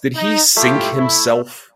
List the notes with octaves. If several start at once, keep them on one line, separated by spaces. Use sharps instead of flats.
D#4
A3 E4 F4 G4
E4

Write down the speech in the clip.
Did he sink himself?